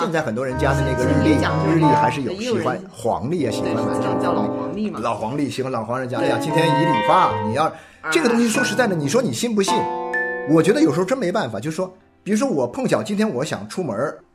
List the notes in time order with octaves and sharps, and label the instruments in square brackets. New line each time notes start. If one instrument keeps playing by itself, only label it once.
[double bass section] D#2 C#3 [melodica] D#4
[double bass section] F#2 D#3 C4
[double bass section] D#3 [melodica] A3 B3 C#5
[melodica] A3 D4
[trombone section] G#2 B2 C4 D4
[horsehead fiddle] C#4 E4
[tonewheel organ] D3 E5 [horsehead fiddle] C5 A#5
[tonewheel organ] C6 D6
G#2 A4
[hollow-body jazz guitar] B2 D#3 A3 [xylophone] F#6 D#7
[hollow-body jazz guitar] F#3 B3 F4 [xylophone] A5 D6
[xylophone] A6